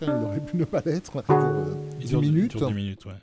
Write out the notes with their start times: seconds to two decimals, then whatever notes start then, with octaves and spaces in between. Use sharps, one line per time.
0.07 D4
1.29 D3 F#4 G#4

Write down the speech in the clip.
hein. Il aurait pu ne pas l'être. Il dure euh, Il 10 dure- il minutes. dure 10 minutes, ouais.